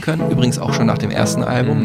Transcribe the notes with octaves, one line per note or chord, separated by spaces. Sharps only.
C#3 E3 A3
C#3 E3 A3
A2 E3 G#3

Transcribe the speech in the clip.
können. Übrigens auch schon nach dem ersten Album. Mhm.